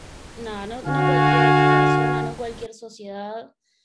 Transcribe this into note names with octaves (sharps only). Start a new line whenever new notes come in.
D3 F#4 F5 G#5